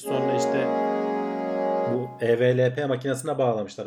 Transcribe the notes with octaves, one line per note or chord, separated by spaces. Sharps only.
F#3 G#3 A#3 C#4 G#4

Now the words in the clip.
Sonra işte bu EVLP makinesine bağlamışlar.